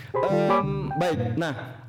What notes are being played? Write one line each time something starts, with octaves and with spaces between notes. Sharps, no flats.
G4 G#4 C5 B5
D#3 G3 F4 A4
A#3 G4 C#5 G#5 B5 D6
C2 D3 G3
G5
G2 A#2